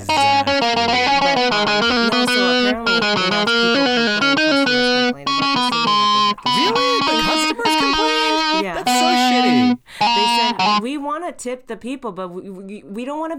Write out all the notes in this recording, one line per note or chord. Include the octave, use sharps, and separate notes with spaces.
D#4
C#4
C#4
A#3
A#3
A#3
B3
C#4
C#4
B3
G#3
G#3
A#3
B3
A#3
B3
B3
A#3
G#3
F#3
G#3
A#3
C#4
B3
A#3
G#3
C#4
D#4
C#4
B3
C#4
C#4
B3
A#3
G#3
B3
C#4
C#4
D#4
D#4
C#4
D#4
B3
G#3
A#3
F#3
G#3